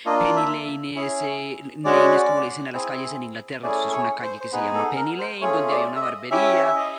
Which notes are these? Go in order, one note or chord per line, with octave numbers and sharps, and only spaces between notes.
A#3 D4 F4 D#5
E5
C#4 E4 G#4
G#3 C#4 F#4 D5
C4 E4 G#4
A3 C#4 E4 G#4 D5
C#5
C5
C5
B3 D#4 G#4 B4
A4
A#4
C5
A3 C#4 F4 G#4 C#5
D5
E5
D#5
C#4 E4 G4 E5
E5
D#5